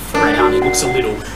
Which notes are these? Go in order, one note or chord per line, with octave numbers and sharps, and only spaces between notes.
D4 A#4
F#4
F#5
F#5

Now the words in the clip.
frown, he looks a little